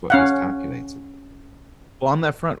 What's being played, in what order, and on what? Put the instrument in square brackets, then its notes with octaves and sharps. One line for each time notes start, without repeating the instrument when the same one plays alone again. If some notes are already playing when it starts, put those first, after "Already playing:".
[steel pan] C#4 F5 F#5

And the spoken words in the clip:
what he's calculated. Well, on that front,